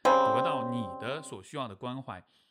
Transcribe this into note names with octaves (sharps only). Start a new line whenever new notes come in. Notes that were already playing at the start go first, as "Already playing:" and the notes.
C#3 G3 C4